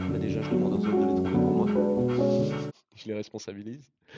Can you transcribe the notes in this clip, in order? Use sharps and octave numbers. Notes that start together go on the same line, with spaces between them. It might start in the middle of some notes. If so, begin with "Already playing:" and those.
Already playing: F#2
D3 F#3
D3
F#3 B3 F#4
G#3
C#4 F#4
F#2
D3 F#3 B3 D4
G#3
D4 F#4 B4
B2
G#3 C#4 G#4 C#5
D3